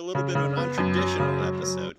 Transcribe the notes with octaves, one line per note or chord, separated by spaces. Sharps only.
C#3
C#3
B3
F#2
F#3
C#3
F#3
F#3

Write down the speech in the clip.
little bit of an untraditional episode